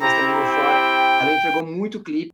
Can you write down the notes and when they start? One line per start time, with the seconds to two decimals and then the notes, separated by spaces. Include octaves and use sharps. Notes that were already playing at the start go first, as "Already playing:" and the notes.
Already playing: C4 E4 G4 A#5
0.50 G5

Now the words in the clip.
mas também no For ela entregou muito clipe.